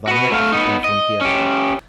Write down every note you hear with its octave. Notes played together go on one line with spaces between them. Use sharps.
F#4 B4
A3 F5
B3 D#4
D#5
C#4 G4